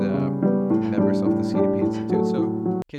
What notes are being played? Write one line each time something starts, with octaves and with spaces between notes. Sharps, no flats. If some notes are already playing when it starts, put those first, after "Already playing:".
Already playing: C#3 G3 B3
C#3
G3 B3
A2
G3 D4 G4
A2
G3 D4 G4
A2
F#3 A3
A2
F#3